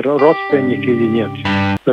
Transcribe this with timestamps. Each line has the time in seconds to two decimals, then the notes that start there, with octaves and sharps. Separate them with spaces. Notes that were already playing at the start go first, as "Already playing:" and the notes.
0.19 G4
0.50 G#2 C#3 D4
1.45 G2 B4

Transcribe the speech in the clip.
родственники или нет. То